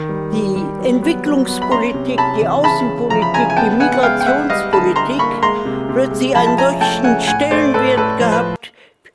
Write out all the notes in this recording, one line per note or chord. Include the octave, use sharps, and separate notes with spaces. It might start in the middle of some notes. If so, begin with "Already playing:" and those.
Already playing: D#3
G3
G3
G3
F#3
B3
F#3
B3
B5
C#4 A#5 C6
C3
C3 A5 B5
E3
C#3 A5 B5
C#3
F3 A#5
B5
C#3 G#5 A#5
G#5
B3 G5 A5
B3 F#5 G#5
F#5
G#3 F5 G5
G5
B3 E5 F#5
G3 D#5 F5
D3 A5 B5
D3 A#5 C6
A#3 B5 C#6
G#3 A#5 C6
C3
C3
G#3
F3 A5 B5
A5
C#4 G#5 A#5
A3 G5 A5
C#3 F#5 G#5
A2 F#5 G#5
A3 C5 D5
A2 A4 B4
A2 A4 B4
F3 C5
B4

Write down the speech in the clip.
die Entwicklungspolitik, die Außenpolitik, die Migrationspolitik plötzlich einen solchen Stellenwert gehabt,